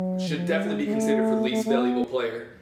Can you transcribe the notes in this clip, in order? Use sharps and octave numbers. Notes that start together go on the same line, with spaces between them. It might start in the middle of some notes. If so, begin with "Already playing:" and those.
Already playing: F#3
E3
F3
G3
G#3
G#3
A3
A3
A3
A#3
B3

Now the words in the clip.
should definitely be considered for least valuable player.